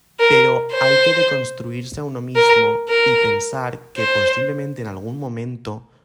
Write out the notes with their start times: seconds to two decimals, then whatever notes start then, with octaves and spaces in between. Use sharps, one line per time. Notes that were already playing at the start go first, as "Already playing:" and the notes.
0.20 A#4
0.74 C5
2.36 A#4
2.89 A#4
3.98 C5